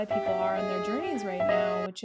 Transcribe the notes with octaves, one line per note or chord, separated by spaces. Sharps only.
G4 E5
E5
E5
G#4 D#5
G4
E5
G#4 D#5